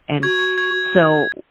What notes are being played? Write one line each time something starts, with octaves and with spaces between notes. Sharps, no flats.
F#4 G#6
G#6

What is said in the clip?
And so